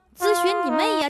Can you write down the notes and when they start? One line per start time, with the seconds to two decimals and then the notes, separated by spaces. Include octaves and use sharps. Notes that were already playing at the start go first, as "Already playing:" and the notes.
0.21 F4
0.70 D#4